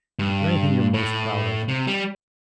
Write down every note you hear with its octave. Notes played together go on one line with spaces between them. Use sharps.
G2
A2
C3
G3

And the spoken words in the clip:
Is there anything you're most proud of?